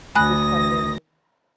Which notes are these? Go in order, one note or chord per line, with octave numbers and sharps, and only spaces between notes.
D2 G#5 B5 D#6 F#6 A#6